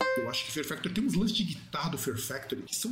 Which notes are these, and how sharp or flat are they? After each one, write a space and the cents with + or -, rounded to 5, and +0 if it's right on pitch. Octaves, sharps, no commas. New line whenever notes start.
C5 +0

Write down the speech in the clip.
Eu acho que Fear Factory tem uns lances de guitarra do Fear Factory que são,